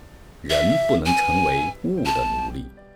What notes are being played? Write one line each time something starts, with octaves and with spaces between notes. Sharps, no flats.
E5
G#5
A5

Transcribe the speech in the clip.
人不能成为物的奴隶。